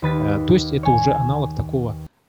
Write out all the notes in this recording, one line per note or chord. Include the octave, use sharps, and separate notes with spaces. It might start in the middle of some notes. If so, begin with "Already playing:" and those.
D#2 B4 A6 B6
C#5 G#5